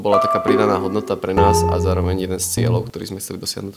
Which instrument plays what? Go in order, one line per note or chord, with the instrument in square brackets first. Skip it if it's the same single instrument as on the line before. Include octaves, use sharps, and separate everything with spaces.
[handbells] E5 D6
C4 F#4 G4
[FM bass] F2 [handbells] G#4 A5
[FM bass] A#2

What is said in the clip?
bola taká pridaná hodnota pre nás a zároveň jeden z cieľov, ktorý sme chceli dosiahnuť